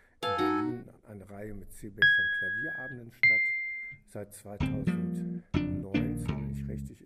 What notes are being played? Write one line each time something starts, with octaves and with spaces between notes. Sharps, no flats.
A4 B4 F5 G#5
D#4 F#4 F#5
G#6
C7
D1 G1 C4
F3 G3 A#3
F#1 F2 D4
A#1 D#3 A#3 D4
C#2